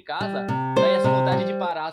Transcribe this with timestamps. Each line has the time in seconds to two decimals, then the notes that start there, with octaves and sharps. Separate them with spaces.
0.21 G3
0.48 C3
0.76 G3 C5
1.04 C3
1.32 G3